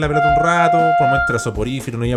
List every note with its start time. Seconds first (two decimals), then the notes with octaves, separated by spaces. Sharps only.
0.13 F5
0.48 F5